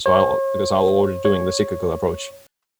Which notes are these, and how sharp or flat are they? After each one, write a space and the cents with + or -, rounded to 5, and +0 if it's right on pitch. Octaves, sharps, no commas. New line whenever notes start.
C#5 -45
C#5 -15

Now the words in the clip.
So I'll because I'll already doing the cyclical approach.